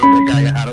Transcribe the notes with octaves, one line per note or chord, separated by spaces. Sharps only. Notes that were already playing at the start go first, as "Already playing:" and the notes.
C#4 B5
C#3